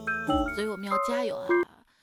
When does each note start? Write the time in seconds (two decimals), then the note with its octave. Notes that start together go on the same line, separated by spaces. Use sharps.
0.07 E6 G6 D#7
0.28 D4 D#4 C#5 G5 E6 F#7
0.46 F6 C#7
0.90 C#5 C6 D#6 E6 C7
1.11 C#5
1.49 F4 C6 D6 G6 C7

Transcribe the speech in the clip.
所以我们要加油啊！